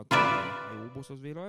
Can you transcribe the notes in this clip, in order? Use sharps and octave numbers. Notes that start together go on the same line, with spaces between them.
F4 B4 D5 E5